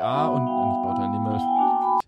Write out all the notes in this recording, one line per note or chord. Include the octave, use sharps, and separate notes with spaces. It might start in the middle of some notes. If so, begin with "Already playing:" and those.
Already playing: E5 F#5
G3 B3 D#4 F#4
F5 G5
B3 E4
F#5
G5
G#5
A#3 D4 F#4 G5 A5
C6
B5